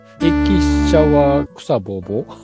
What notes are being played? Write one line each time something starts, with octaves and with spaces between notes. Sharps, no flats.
D2 D4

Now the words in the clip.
駅舎は草ぼうぼう。